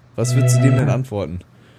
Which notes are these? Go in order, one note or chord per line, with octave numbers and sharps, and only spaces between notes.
B2 E5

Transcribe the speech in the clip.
Was würdest du dem denn antworten?